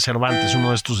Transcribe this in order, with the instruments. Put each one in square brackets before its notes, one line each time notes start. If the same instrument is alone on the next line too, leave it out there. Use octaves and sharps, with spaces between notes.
[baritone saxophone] E3 [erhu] G5